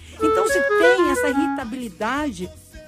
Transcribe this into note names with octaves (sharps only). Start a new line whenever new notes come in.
A4
C#5
G#4
B4
F4
B4
C#4